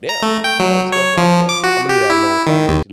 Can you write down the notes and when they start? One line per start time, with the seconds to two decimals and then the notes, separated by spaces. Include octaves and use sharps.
0.09 A#5
0.22 A3
0.44 G5
0.59 F#3
0.92 C#5
1.17 F3
1.49 D6
1.64 F#4
1.89 G4
2.10 E4
2.47 D#3
2.68 D#2